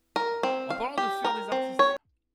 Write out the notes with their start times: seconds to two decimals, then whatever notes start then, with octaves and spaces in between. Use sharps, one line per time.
0.16 A#4
0.43 C4
0.70 F5
0.98 G4
1.24 A#4
1.52 C4
1.79 C#5